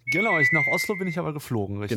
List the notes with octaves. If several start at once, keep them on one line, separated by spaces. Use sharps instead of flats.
C#7
C#7
B6
B6
C7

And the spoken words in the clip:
Genau, ich, nach Oslo bin ich aber geflogen, richtig.